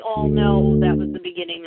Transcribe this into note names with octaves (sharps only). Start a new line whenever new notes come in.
D2